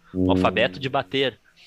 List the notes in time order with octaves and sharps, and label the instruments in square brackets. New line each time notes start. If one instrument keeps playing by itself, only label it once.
[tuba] F#2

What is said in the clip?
um alfabeto de bater.